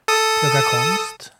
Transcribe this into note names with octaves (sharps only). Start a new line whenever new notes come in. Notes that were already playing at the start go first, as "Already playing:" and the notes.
A4 D#6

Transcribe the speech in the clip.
plugga konst.